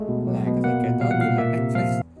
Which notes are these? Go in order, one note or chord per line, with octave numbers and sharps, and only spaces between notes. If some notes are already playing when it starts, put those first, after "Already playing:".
Already playing: G#3 A3
B2
F#3
B2
A#3 F#5
A#2
G3 F5
F#5
A#2 F5
A#3 E5
C3
F3 F5